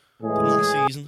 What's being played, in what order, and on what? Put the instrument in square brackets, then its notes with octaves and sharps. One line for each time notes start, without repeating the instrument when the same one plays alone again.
[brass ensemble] A2 E3 G#3 G#4